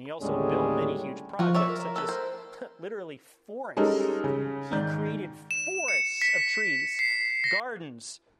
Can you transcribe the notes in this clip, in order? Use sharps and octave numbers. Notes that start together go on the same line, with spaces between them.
D#2 A2 D3 G3 G#3 C#4
F3 F4 F#4
C#5 D5 E5
A#4
A4 B4
C5
G3 G#3 C#4 D#4 A4 A#4
C#3
G#2 D#3 D5 G6
E7
C#7
B6
C7
A#6